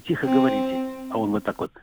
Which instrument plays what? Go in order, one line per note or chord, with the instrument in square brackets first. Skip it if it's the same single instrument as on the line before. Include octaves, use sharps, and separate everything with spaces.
[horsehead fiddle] C4